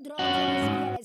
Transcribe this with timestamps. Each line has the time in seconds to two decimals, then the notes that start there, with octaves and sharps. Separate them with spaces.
0.19 C#4 F#4 F#5
0.34 C#4
0.48 C#4
0.62 G#2